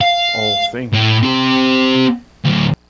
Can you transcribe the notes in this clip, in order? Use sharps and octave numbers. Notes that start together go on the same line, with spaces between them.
F5
A2
C4 G4
D2 F#3